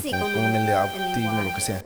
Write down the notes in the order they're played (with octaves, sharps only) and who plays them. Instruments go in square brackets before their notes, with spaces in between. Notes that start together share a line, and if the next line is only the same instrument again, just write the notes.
[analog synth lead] G5